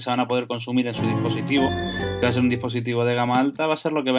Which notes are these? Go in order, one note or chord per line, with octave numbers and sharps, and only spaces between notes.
D#2 A2 C3 F3 C#4
G1 F#2 F4 A6
G4 B4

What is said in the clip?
se van a poder consumir en su dispositivo, que va a ser un dispositivo de gama alta, va a ser lo que va